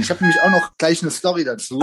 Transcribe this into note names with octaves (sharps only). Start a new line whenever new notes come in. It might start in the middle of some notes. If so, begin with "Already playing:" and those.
G#5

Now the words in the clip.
Ich habe nämlich auch noch gleich eine Story dazu.